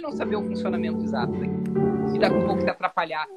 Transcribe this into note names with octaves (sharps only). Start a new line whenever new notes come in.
G2 F#3 A3 A4
B4
B4
G2 F#3 A3 A4
A4
F#2 D3 F#3 A3 A4
F#2 D3 F#3 A3 G4
F#4
G4
A4
F#2 E3 G3 C5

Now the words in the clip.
não saber o funcionamento exato daquilo. E daqui um pouco se atrapalhar.